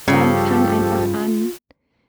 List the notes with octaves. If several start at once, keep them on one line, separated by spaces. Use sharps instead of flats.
G2 C#3 F3 F4 G4 A4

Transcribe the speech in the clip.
dann fang einfach an,